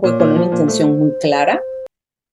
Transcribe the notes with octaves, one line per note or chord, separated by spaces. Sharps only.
A#2 C#5
A#2
F3 C5
A#2
A3 C5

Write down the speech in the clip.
voy con una intención muy clara.